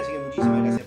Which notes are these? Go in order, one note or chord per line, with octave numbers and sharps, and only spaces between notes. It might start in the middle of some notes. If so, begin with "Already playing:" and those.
Already playing: C#5
A#2 G3